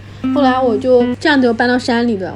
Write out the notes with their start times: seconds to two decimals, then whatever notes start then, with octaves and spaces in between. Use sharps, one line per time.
0.24 C4
1.00 B3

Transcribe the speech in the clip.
后来我就这样就搬到山里了。